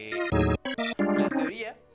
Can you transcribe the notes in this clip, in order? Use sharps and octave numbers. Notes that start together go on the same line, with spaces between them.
F4 D#5
D#2 A2 F#3 D#4 G#4 E6
C4 C#5 B5
A#3 D#5 E5 D6
G3 G#3 D4 F4
C4 C#4 D#4